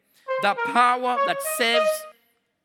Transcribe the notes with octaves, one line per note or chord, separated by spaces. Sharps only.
C5
A#4
C#5
D#5
D#5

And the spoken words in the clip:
The power that saves